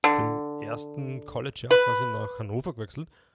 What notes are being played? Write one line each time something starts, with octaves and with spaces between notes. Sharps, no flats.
D3
B4